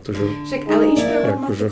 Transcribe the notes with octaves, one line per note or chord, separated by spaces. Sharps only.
D3
G#3 D#4 G#4
A#3 E4 D5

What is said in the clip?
To, že, však ale inšpirovalo ma to že...